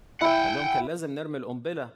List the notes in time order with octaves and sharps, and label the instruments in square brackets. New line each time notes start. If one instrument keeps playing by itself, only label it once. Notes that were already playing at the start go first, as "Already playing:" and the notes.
[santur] E4 E5 [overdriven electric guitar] F#5 G5